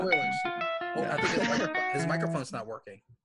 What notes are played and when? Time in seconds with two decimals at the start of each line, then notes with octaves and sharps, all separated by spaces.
0.12 F#5
0.45 F4
0.61 E5
0.81 F4
1.18 A4
1.40 A#3
1.60 D#4
1.75 F#4
1.99 E3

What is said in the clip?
Spoilers. Oh, I think his, microphone, his microphone's not working.